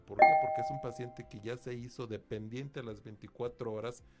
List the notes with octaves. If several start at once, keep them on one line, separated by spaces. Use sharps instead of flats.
D#5 G5